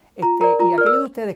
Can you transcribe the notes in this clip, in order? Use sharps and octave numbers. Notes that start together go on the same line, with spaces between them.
F4 A#5
A#4 D5 A#5
F4 A#5
A#4 D5 F6
E6